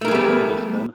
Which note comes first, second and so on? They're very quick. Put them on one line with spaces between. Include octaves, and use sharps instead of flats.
A3 A#4 G#4 G3 B3